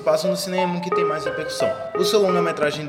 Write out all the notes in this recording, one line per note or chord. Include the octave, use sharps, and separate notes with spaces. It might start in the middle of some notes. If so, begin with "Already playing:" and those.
Already playing: G#4
D5
A5
G#4
C5
E5
G#4
G#4